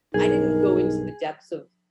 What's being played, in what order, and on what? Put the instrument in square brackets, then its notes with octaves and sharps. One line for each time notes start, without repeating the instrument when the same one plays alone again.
[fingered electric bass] B1 G2 [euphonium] D#4 [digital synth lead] G#4 [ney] A#4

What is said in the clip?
I didn't go into the depths of